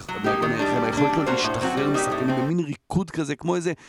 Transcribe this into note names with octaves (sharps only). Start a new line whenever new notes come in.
F#3
A#3 D#4 G4
D#3
G3 D4
G3
A#3 D4
G3
A#3 F#4 C5
A2
F#3 C4 F#4
G3
A#3 D#4 G4
A2
A3 C4